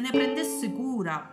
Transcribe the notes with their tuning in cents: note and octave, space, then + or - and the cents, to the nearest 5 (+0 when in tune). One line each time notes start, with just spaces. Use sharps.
C#4 +0 A4 +0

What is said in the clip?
ne prendesse cura,